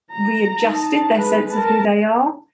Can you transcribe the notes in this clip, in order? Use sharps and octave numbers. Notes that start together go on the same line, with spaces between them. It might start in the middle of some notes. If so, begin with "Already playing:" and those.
A#5
D#4 A5
G#3 B4
A#4 A5